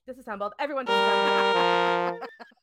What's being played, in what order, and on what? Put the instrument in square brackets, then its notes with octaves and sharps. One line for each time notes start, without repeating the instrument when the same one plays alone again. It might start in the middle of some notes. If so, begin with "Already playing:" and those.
[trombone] G3 [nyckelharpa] A#4
[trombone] F3